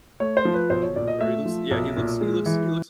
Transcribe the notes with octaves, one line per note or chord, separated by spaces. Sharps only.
A3 C#5
C5
F3
B4
B1 C5
C#5
A#2 D5
D#5
A3 E5
F3
B1
A#2
G#3
E3